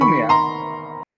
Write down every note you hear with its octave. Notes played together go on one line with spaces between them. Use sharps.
D#3 B5 C#6
A#5 C6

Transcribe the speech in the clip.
mü ya?